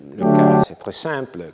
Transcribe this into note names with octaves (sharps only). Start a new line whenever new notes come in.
D3 F#3 A3 D4 G4